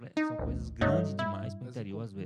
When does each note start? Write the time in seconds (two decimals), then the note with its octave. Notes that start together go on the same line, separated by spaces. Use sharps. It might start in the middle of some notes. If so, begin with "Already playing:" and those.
0.17 D#4
0.39 A1 D2
0.81 G2 F#3 A3 D#4
1.19 E4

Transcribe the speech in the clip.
são coisas grandes demais para o interior, em, às vezes.